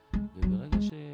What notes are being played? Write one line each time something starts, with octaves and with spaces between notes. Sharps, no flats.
G#3
F#3
G#3